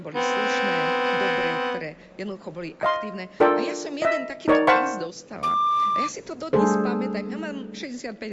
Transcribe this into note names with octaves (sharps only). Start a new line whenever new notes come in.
B3 C4
D#5 F5 C6
D4 F4 A4 A#4 D5 G5
D#5 E5
D#4 A#4 C#5 D5
C5 F5 F#5 A5 B5 C#6
D6
G3 A3 D4 G#4 A4 C5